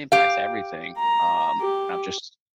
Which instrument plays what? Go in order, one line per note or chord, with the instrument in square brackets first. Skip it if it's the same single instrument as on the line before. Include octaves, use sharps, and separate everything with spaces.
[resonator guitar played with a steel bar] G4 F5
[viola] A#5
G4